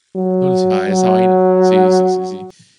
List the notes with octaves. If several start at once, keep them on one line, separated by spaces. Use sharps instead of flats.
F#3
F#3